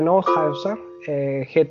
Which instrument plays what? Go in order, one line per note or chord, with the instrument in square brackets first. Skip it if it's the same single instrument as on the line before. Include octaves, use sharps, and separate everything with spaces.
[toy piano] F4 A4 C5 D6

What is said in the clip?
Neuhauser, G.